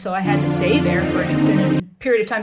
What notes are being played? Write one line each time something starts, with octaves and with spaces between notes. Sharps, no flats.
F2 D3 D4 F4
D4 F4
D#2 D3 C4 D#4